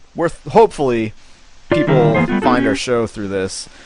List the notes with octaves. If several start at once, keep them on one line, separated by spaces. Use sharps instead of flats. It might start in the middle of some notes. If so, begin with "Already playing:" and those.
F4 D5
D3 D#3 G3 E4 A#4
E3 A#3 B3 G#4 C5
G3 A3 B3 F4
B3 C4 D#4 F#4 A4
C#4 G4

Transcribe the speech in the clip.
we're th- hopefully people find our show through this.